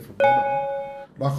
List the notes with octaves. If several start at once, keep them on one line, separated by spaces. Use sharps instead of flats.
C#5 G#5